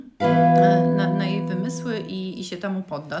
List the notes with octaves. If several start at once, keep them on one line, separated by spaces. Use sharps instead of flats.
E3 B3 F4 B4 F5